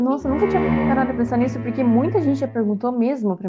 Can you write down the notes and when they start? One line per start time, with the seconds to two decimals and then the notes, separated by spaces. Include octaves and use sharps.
0.24 D#2
1.14 A2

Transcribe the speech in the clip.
nossa, eu nunca tinha parado a pensar nisso, porque muita gente já perguntou mesmo pra